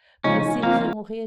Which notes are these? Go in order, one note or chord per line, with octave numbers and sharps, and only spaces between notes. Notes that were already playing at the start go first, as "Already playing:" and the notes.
C#3 F3 G#3 C#4 D#4
F3 A#3 C4 F4 A#4